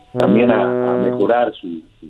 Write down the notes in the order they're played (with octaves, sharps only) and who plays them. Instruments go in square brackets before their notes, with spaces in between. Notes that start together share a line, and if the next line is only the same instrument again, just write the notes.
[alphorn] B2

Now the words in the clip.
también a, mejorar su,